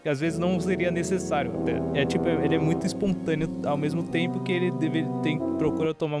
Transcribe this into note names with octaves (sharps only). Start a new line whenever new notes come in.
E2 B2 F#3 A3
E2 B2 G3 C4 E4
A1 G2 F#3 C4
C3 F#3 B3
F#2 F#3 C4 E4